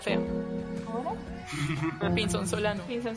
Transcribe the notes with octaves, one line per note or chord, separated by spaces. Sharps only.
F3 G#3 B3 A#4 C#5
F2 A2 E3 F3